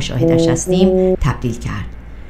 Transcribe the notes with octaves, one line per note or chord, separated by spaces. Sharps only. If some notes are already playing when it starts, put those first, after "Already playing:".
E3
F#3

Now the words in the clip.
شاهدش هستیم تبدیل کرد.